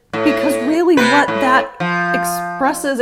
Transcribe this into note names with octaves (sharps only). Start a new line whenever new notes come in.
A2
C3 C4 B4
A2
F3